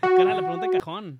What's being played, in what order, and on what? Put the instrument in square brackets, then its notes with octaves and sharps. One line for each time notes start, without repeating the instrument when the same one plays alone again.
[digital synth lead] F#4